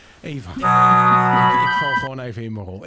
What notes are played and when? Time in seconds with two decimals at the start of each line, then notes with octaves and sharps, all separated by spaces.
0.62 B2 F#3 D#6
1.29 B5
1.66 G6